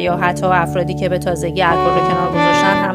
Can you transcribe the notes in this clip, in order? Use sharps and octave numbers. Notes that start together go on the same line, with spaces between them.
F#4
D4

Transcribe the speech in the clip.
یا حتی افرادی که به تازگی الکل رو کنار گذاشتن هم